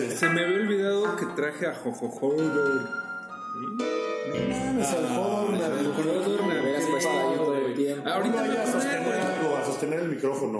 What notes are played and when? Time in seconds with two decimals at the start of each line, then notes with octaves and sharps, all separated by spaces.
0.23 E4
1.05 F3
2.38 F#2 F6
2.66 F#2
3.29 D#6
3.79 A4 B4 D5 D#5
4.34 C2 A2 C5
6.41 B5
6.90 B5
7.96 D2 G#2 C#3 E3 F#4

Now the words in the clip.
Se me había olvidado que traje a Jojo Hodor. No mames, al Ah, Hodor. Ahorita me vaya a sostener algo, a sostener el micrófono.